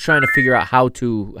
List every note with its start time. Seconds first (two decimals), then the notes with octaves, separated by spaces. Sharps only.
0.09 F#6
0.16 E6
0.22 C7
0.28 A6
0.34 A#6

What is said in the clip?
trying to figure out how to